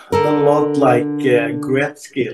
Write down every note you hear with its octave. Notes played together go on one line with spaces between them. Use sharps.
D3 A4 A#4